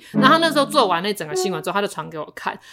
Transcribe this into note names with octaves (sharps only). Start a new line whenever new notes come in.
D#3 G#3 A3 C#4 D4 E4
F#4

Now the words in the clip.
嗯、然后那时候做完那整个新闻之后，他就传给我看。